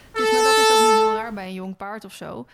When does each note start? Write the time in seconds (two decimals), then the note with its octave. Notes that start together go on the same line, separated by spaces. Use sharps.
0.16 A4